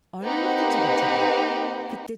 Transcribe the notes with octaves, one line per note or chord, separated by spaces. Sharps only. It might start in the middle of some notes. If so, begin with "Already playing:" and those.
A#3 C4 D#4 G4 B4 F#5